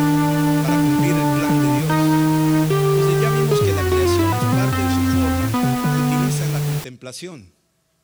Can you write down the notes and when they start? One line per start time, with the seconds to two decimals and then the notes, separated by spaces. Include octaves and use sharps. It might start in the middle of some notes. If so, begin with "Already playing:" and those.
Already playing: D#3 D4
0.68 E3 D4
0.79 D#3
0.88 C#3
0.99 C#3
1.09 D#3
1.18 D3
1.30 C#3
1.49 D3
1.59 C#3
1.69 C3
1.80 D#3
1.89 D#4
2.70 D3 G4
3.51 G#4
3.61 G2 G4
3.72 F#2
3.78 F2 F#4
3.92 E2 F#4
4.02 F2 F4
4.12 F#2
4.19 G2 E4
4.32 A2 B3
4.42 A2
4.52 B2 C4
4.63 C3
4.72 F#2 C4
5.13 F2
5.23 E2
5.34 F2
5.43 A2
5.54 B3
5.63 C3
5.84 D3